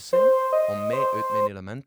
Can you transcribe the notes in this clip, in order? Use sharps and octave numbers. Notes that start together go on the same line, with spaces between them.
C5
D#5
C5